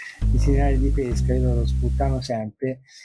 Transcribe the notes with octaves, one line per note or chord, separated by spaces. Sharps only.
G#1
C2